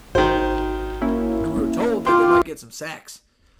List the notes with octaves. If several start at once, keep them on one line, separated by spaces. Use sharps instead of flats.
G#1 D#3 F#4 C5
A#3 C#4 E4
F4 G5 C6 D6